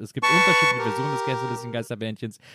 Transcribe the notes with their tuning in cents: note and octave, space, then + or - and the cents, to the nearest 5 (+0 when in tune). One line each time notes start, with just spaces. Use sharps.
B4 +0 A5 +0 C#6 +10
G4 -10 A#4 +0